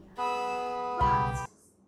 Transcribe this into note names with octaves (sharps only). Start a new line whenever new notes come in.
B3 G#4 B4 B5 E6
B1 C#3 G3 G4 B5